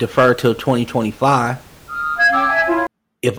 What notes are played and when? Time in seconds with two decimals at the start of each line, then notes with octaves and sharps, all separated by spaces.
1.89 D#6 F6
2.17 F5 G#6
2.33 C#4 G5 D6 E6
2.48 E5 G#5 A5 G#6
2.67 E4 F4 C#5